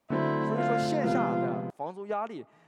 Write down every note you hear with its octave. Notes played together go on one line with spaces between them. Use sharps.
D3 F#3 A3 C4 E4
F4
C3 F3 G#3 B3 F4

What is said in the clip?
所以说，线下的房租压力